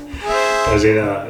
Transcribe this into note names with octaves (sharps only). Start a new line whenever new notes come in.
G#4 C5 E5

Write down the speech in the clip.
Casi nada.